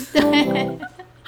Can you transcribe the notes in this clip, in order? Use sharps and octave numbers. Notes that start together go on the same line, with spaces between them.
A2 G3 D4
C3 E3 G3 C4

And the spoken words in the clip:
对，